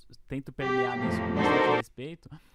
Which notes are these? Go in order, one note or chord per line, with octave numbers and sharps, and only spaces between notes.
G4
F2 A2 F3 A3 A#3
D4 D#4 F#4 A4 A#4 C5